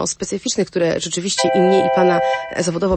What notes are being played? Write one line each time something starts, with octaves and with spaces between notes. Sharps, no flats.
C5 E5 G5 B5